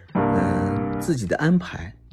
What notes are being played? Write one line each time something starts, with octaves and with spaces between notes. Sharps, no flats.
C2 G2 A#3